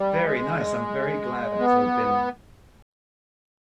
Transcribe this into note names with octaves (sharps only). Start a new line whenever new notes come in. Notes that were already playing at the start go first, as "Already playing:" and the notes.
Already playing: G3
G#3
B3